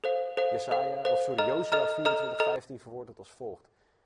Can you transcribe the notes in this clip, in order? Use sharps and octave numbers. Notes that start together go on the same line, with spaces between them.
A4 C5 F5
A4 C5 F5
A4 C5 F5
A4 C5 F5
A4 D#5 A#5 F6
A4 D#5 A#5 F6
A4 D#5 A#5 F6
A4 D#5 A#5 F6